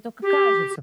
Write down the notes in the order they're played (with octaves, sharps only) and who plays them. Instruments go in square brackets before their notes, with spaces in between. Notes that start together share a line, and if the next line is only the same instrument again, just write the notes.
[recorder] G4